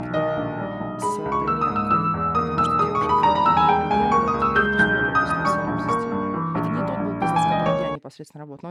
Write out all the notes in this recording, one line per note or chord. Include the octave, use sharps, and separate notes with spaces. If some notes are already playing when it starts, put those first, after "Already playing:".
Already playing: B1
D#3 D#5
A#1
G3
B1
G#3 B5
C#2
C#6
A#3 E6
D#6
G#2
E6
E3 E6
E2
A#3 D#6
B1 E6
G#3 D#6
C#6
D#2
B5
G3 A#5
B5
E2 E6
G#5
G#3 G5
C#2 G#5
A#3 C#6
D#6
C#2
E6
G#3 G6
B1 G6
C#3
D#6
E1
D#6
G3 C#6
A#1
A#3 C#6
G2
E3
A#1
G3
A#1
E3 G5
G#5
C#2
D#5
A#3 C#5